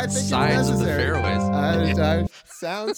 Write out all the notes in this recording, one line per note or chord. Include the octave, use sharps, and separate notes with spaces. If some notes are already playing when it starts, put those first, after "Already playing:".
Already playing: G2 D3 G3 G4
D2 C3 G3 F4 A4
F2 D3 F3
G5
G2 G3 C5 F5
F2 D3 G3